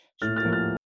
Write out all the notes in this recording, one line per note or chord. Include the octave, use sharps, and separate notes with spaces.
A2 F6 A6
F6 A6
F3 A#3
F6 A6